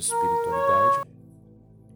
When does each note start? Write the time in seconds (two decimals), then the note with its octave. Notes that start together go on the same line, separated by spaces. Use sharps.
0.11 A#4
0.52 C#5